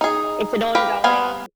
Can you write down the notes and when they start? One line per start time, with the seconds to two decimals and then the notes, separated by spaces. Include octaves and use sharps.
0.01 D#4 G#4
0.75 G4 A#4 B4 F5 G5
1.04 A#3 B3 C5 F5 G#5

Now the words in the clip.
It's an ongoing.